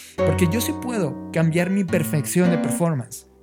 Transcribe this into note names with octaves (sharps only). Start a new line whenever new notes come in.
F#2 D#4 F#4 C5 C#5
B4
A2
A#3 C4 B4 D5